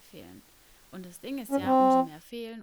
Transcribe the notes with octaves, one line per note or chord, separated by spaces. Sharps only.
C#4
G2
C4